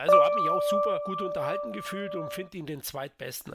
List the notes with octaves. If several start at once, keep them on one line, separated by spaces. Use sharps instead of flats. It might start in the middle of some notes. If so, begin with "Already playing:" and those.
D5 D6